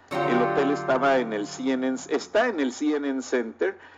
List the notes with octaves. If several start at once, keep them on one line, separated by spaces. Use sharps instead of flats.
D3 F#3 F4 G4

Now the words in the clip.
El hotel estaba en el CNN, está en el CNN Center